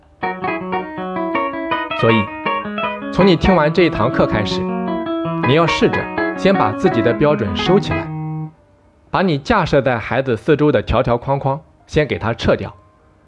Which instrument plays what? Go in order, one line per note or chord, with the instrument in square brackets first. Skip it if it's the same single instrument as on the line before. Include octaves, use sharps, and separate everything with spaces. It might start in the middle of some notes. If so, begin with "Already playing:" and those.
[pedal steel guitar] F#3 F#4 A#4
F#3 F#4
E4 G#4
F#3
F#4 A#4
D#4
F#3
E4
C#4 A#4 C#5
E4
D#4 B4 D#5
D#4 E5
D#5
D#4 A#4 C#5
D#4
G#3 A#4 C#5
G#3
E5
G#3 B4 D#5
C#4
E3 G#4 B4
E3
F#4 A#4
E3
E3
E4
C#4
F#3
F#3
A#3
E4
E4
E3
D#4 G#4 B4
D#4
A#4 C#5
F#3
G#4 B4
D#4
F#3 E4 G#4
C#4
C#4 F#4
C#4
F#4
G#3 E4
G#3
G#3
B3
G#4
D#3 F#4
D#3
E4 G#4
D#3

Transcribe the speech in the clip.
所以，从你听完这一堂课开始，你要试着先把自己的标准收起来，把你架设在孩子四周的条条框框先给他撤掉，